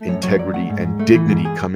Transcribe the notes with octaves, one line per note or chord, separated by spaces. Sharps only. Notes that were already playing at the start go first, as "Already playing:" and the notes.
Already playing: A3
F#2 C#5
F#3 C#5
F#3 D5
A3 F#5
G#2
G#2
A3
E3
G#2
G#4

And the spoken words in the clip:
integrity, and dignity come